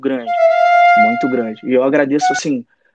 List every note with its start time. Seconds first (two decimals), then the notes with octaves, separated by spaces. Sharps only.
0.26 F5
0.37 E5
0.49 F5
2.21 F#5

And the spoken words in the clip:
grande, muito grande. E eu agradeço assim